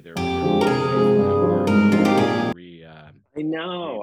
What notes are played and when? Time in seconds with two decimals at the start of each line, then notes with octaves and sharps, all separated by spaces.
0.16 F2 G4
0.42 D3 F3 G#3
0.61 A#4
0.66 C3 G#4
0.92 F3 G#3 C4
1.17 G2
1.42 F3 C4
1.67 G#2 A#4
1.92 F3 C4 D#4 F4
2.05 G4
2.17 A#2 G#4